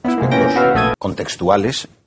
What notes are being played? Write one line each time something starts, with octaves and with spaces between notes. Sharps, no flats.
B3 E4
C3 G#3 A#3
A#2 E3 C#4 G5 A#6 D7
B3 F#4 B4 E5 F5
A#1 A3 A4 D#6 G#6 D#7